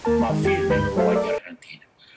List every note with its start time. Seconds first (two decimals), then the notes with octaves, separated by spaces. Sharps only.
0.05 D#2 A#3 A#4 A5
0.29 D#3 G#3
0.43 F2 G4 G#6
0.68 G1 D2 G#2 B4 B5 G6
0.96 F#3 A3 A4 C5 E5 F5
1.16 A4 A#4 D5